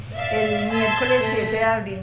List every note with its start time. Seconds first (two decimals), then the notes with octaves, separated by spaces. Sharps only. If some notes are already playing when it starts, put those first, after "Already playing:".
0.16 D5 E5 F5
0.72 A5 C6 E6 G#6 B6
1.20 A3 B6